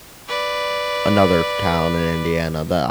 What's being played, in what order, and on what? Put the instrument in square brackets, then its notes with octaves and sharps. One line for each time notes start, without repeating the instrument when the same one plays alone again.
[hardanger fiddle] B4 D5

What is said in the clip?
another town in Indiana. That